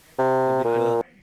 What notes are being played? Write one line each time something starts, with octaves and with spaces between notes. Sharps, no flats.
C3
A#2